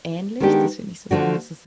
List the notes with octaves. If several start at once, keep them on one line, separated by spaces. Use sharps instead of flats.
D#3 G#3 B3 D4 G4
D3 F3 A3 D4 F#4